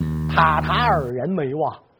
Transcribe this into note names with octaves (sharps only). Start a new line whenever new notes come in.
D#2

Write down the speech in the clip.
塔塔尔人没忘，